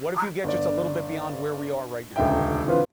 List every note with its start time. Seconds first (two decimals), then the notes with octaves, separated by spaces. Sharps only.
0.44 G1 D5
2.16 D#1 C#2 D3 E5 G5
2.66 D3 E3 C4 F4 B4